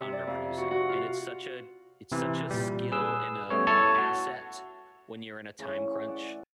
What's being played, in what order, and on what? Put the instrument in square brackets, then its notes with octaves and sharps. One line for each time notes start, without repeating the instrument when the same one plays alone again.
[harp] C3
D5
F2
F#4
F#4
F4
[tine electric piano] C3 E3
A#2 G3
G#4 B4 E6
G3 A3 B3 C#4 C#5
E4 A4 C#5 A5
F#4
[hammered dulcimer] C#3 E3 A3 C#6
D5 E5 F#5